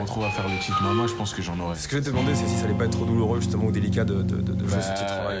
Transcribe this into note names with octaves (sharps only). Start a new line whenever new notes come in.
G#5
A#4
G5
D#6
F4
F#2 A#2 C4 F4